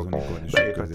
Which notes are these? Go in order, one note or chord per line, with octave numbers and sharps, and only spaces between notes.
C#2
C#4 D5